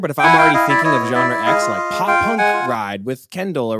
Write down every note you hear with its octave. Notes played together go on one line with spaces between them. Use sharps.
G5
E4 F#5 G#5
E4 F5 G5
E4 D#5 F5
E4 D5 E5
E4 C#5 D#5
B3
E4 D5 E5
E4
G#3 D#5 F5
F4
F4
G#3
F4 F5 G5
G#3
G#3 F#5 G#5
F4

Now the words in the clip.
But if I'm already thinking of genre X, like pop punk ride with Kendall or